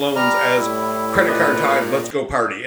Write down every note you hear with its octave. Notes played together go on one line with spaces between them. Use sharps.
G3 A#5 F6
A2 E4
A#2 B4 D5 D#5